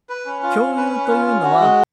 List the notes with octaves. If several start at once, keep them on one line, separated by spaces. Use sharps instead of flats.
B4
C#4
F4
C#4
B4
C#4
F4
C#4
F#4
G#3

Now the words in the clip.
共有というのは